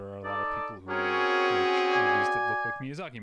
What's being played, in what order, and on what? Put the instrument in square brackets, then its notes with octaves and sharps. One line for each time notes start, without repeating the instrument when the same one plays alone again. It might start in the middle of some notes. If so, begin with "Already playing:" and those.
[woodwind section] D#4 A4 D5
[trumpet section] C4 C#4 G#4 [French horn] F#4 [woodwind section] A#4 C#5
[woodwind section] D5 G#5